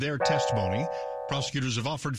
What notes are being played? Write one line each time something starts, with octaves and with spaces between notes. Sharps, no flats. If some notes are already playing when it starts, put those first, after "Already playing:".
B4 C#5 D#5 F#5 G5 A5